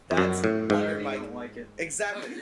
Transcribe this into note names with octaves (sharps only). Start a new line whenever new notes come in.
F2
F#2
A2
G#2